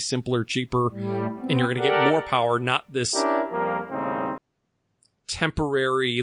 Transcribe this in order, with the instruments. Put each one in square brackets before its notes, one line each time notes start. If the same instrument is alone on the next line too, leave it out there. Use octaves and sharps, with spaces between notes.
[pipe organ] A2 G3
B3 C4
G4 A4 A#4 D5 F#5
[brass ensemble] C#4 D4 E4 G4 A#4 D5
F2 F3 G3 A#3
D#2 A2 C#3 G3 C4 D#4